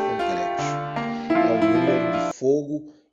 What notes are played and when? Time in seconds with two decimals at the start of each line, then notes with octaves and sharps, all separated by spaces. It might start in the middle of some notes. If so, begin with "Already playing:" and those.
Already playing: A3 D4 G4
0.19 F4
0.59 D3
0.96 A#3
1.30 E4
1.35 F3 F4
1.62 E4
1.75 F3
1.87 D4
2.13 F4